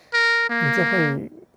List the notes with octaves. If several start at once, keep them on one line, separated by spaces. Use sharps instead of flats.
A#4
A#3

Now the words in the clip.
你就会